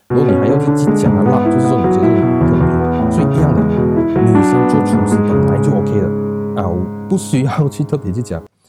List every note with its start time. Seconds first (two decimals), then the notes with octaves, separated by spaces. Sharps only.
0.10 B2
0.28 C#4
0.49 D3
0.67 D4
0.87 G#3
1.06 G#2
1.26 B3
1.45 E4
1.64 B3
1.84 F#3
2.03 E4
2.22 B2
2.41 E2
2.61 E2
2.80 B3
2.99 A2
3.19 C#3
3.38 E2
3.58 G#3
3.76 B2
3.96 E4
4.16 F#3
4.35 D4
4.54 B3
4.73 G#2
4.93 G#2
5.12 G#3
5.31 C#3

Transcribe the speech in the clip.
如果你还要再去讲啊辣，就是说你觉得这个东西很特别。所以一样的，女生做厨师本来就 OK 的 啊，我不需要去特别去讲